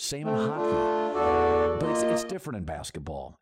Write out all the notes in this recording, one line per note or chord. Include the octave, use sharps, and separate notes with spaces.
A3 C4
A3 D4 F4
E2 F#4 A4 D5
A#3 F4 D#5